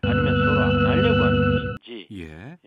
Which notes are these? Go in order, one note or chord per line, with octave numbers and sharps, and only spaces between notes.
D2 G2 A#2 B3 E6 F#6